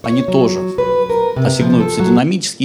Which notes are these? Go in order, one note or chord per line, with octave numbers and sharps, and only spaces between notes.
C#5
F#3
B4
A#4
C3
F3
A4
F#3